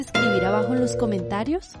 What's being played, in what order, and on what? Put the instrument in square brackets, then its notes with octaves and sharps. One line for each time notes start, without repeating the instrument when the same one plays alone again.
[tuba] A#2 [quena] B4 [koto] F5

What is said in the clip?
escribir abajo en los comentarios